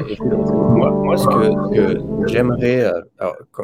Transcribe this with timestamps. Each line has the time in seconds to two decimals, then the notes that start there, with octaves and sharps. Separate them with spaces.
0.20 D2 D3 G3 A3
1.32 A3
1.69 C#2 C3 E3 G#3
2.07 A3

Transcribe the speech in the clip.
Moi, ce que, j'aimerais, euh,